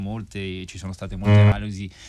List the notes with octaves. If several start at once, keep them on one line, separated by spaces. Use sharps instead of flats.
G#2